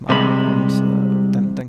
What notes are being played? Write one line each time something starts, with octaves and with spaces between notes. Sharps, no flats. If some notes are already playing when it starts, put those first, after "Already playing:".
C2 C3 G#3 B5